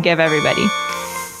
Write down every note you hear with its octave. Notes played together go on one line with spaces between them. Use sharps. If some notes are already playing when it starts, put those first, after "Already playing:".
D4 C#6 D6